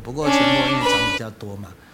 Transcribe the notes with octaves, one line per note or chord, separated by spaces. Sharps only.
C#4 D4
B4